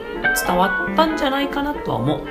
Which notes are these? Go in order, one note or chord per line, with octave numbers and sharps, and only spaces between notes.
D5 F#5 G6
B3 E5 G#5
B4 C#6 F#6
G3
E4 G#4 B4